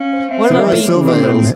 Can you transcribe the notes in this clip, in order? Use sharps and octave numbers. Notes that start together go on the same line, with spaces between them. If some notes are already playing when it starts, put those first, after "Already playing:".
Already playing: C#4 F5
C5
C4 E5
A#4
A#3 C#5
G4
C4 G#4
E4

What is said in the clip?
What Sarah about being Silverman Males.